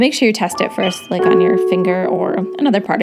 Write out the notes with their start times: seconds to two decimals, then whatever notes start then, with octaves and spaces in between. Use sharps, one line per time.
0.51 A5 D6
0.81 D#7 F#7 G7
1.19 F#4 A4 C#6 G#6